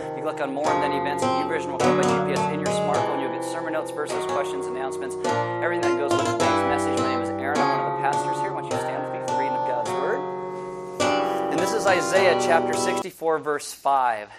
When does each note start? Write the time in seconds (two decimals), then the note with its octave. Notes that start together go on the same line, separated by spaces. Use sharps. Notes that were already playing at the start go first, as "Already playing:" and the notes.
Already playing: F2 C3 D#3
0.64 F#2 C#3 F3
1.22 C4
1.80 F#2 D3 F#3 B3
2.03 B3
2.08 A#3
2.36 A3
2.66 G#3
2.94 F2 C3 E3
4.09 F#2 D#3 F#3 G#3
4.29 C#4
5.24 A#2 F3 D4
5.83 F4
6.11 F4
6.19 E4
6.25 F4
6.40 G2 E3 G3 E4
6.97 C4
7.55 D2 C#3 F3 C#4
8.13 D4
8.71 F2 C3 D#3
9.28 D4
9.85 D#2 C#3 F#3
11.00 F#2 C#3 E3 G3 D4
11.58 E4
11.87 F4
12.15 E2 B2 G3
12.73 E4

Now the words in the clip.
You click on More and then Events, and YouVersion will come up by GPS in your smartphone. You'll get sermon notes, verses, questions, announcements, everything that goes with today's message. My name is Aaron. I'm one of the pastors here. Why don't you stand with me for the reading of God's Word. And this is Isaiah chapter 64, verse 5.